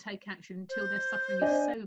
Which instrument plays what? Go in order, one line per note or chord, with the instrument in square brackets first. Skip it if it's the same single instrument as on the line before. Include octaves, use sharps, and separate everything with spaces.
[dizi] C5
[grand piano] D4 D#5 G#5